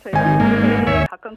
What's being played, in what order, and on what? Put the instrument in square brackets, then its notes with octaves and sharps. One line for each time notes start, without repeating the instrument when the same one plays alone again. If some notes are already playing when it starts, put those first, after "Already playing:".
[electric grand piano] G#1 G#5 [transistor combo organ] D#3
[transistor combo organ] G#2 A#3
D#2 C#5 E5